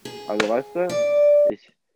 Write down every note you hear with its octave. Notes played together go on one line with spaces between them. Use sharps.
G#4
D5